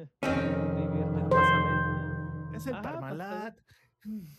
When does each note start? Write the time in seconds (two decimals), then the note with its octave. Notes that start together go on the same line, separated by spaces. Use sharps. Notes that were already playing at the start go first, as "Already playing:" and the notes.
0.23 F1 F2 D#3 C4 C#4
1.31 C5